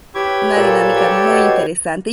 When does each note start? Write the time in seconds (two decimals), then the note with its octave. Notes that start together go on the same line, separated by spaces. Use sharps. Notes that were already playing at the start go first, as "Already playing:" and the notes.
0.15 E4 G4 B4 C#5 G#6
0.56 A#2 A4
0.96 G4
1.30 B2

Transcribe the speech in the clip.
una dinámica muy interesante.